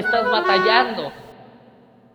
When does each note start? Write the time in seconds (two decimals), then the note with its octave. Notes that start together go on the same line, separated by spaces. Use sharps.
0.04 F#5
0.14 E5
0.24 B4
0.34 F4
0.44 F#4